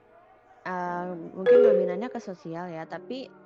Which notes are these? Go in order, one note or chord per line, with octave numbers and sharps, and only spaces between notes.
B4
G#4
C5